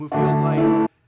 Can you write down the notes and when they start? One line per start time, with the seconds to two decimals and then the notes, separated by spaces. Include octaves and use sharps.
0.12 D3 A3 D4 F#4
0.57 E3 A3 E4